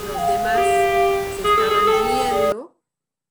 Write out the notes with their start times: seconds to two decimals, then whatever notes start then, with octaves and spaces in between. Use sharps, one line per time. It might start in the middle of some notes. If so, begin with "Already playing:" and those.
Already playing: G#4
0.14 G5
0.18 F5
0.53 G#4
0.57 G4
1.44 G#4
1.57 A4
1.71 G#4
1.87 A4 A5
1.92 G5
2.10 A4
2.30 G#4 D5